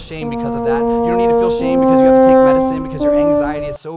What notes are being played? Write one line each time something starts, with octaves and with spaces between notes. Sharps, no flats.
A#3
A#3
C4
D4